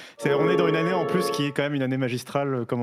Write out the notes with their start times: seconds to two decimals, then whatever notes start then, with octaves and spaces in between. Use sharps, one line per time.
0.20 C#2 C#3 F3 A#3 A4 C#5
0.81 C#2 C#3 F3 A#3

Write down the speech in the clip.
on est dans une année en plus qui est quand même une année magistrale, comme